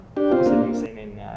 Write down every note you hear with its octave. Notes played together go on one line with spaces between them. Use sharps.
D4 G4
C4 F4
A#3 D4